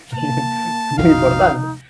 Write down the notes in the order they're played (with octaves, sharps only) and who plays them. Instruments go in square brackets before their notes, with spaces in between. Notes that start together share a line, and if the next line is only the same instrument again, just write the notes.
[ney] A#3 [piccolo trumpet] A5
[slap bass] A#1 F2 D#3 [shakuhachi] D#4 [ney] F#4 [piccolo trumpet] F5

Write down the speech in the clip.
es muy importante.